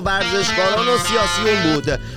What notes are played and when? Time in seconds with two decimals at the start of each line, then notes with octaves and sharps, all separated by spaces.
0.21 A#3
0.48 A3
0.77 F3
1.04 F3
1.45 A3